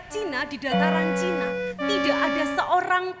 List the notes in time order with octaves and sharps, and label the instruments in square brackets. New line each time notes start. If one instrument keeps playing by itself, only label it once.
[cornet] D4
[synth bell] F#3 F5 F#7 [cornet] C#4 [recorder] B4
[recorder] C#4 [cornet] D5